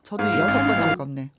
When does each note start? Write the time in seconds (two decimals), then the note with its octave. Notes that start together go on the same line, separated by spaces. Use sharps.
0.19 G#2 F5
0.48 G#1
0.78 E3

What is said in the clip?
저도 이거 6번 즐겁네.